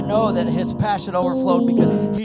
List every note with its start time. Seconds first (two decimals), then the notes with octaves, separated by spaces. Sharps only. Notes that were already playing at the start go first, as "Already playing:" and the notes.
Already playing: G1 F2 C#3 C4
0.12 G#3
0.25 A#3
0.39 G#3
1.22 C4
1.50 A#3
1.78 G#1 G#2 D#3 G3 G#3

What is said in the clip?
know that his passion overflowed because he